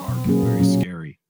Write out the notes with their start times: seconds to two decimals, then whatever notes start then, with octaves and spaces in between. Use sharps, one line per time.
0.08 B2
0.25 F#3 A#3 C#4 G#4
0.43 A#2
0.59 F#3 C#4